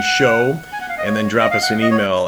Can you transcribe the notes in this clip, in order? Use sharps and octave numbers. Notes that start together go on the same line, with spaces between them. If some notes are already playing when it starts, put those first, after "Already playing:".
Already playing: F#5
G#5
F#5
F5
D#5
C#5
D#5
F5
F#5
D#5
C#5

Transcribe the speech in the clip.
Show. And then drop us an email